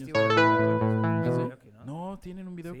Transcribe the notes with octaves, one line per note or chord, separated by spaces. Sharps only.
A2 C#5
A4
E3 B4
A2
A2
E3
B2